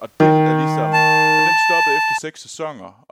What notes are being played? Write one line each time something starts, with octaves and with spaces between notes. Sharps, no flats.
D#3
A5